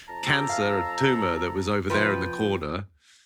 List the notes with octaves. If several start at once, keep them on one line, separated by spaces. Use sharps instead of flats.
F2 A5 A#5
G4 E6
F5
C3 F3 B4 G5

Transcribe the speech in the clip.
cancer, a tumor that was over there in the corner,